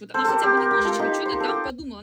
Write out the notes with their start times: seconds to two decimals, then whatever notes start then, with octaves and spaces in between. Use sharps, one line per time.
0.14 A4 C5
0.24 G4 A4 A#4
0.42 G4 A#4
0.57 G4 A#4
0.71 G4 A#4
0.85 F4 A4
0.99 D#4 G4
1.26 C5
1.33 A#4
1.40 A4
1.48 G4